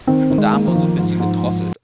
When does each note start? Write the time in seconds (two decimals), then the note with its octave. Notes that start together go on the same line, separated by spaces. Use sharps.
0.08 D#3 C4
0.30 D#3
0.38 G#3
0.53 A#3
0.68 F3
0.75 D#3
0.97 G#2
1.20 G#2
1.43 G#2